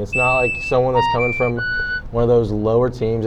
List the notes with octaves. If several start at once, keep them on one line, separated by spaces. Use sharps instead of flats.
E7
A#5
D7
F#6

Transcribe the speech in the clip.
It's not like someone that's coming from one of those lower teams.